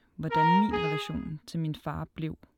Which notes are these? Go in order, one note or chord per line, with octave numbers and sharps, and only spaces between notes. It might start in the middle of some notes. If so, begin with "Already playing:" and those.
A#4
G#4